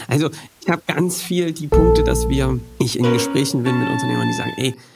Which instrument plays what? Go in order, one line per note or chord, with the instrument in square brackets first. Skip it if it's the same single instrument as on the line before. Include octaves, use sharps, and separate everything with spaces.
[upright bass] A#1 F3 [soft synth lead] A4
[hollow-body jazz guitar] C#4 A#4 B4
[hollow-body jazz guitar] C#4 [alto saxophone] A5